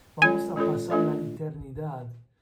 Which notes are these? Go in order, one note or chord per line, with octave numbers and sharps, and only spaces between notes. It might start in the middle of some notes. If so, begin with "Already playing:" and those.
G#3 C#4 F4 A4 C#5 G#5
G#3 C#4 F4 A4 C#5
A3 D4 F4 A4 D5